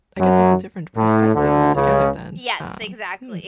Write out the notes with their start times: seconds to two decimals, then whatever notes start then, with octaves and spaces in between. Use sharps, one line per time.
0.18 F#2 F#3
0.96 A2
1.35 D2 D3
1.74 C#2 C#3